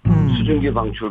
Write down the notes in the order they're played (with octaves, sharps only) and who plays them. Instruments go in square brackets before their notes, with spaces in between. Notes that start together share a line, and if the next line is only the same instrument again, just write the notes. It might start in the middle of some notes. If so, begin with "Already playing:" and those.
[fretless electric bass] A1 A2 F3 F#3